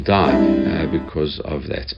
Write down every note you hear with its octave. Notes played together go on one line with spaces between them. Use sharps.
G3 G#3 C4 D4 E4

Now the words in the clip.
die uh, because of that.